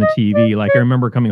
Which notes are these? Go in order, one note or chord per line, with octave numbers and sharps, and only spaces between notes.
D#5
D5
C#5